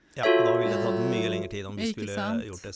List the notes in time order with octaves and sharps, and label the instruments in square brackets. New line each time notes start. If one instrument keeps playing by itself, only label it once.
[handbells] F4 F#4 A4 C#5 E5